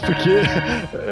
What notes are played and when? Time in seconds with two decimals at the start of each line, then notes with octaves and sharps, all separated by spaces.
0.03 D2 D#4 C#5 F#5 A#5 G6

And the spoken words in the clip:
Porque